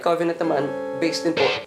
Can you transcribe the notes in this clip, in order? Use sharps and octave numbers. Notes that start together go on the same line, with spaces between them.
G2 C#4 A4 C5 C#5 G#5
A2 D4 A#4 C5 F#5